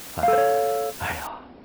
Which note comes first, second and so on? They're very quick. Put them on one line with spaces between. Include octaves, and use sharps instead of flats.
F5 A4 C5 C#5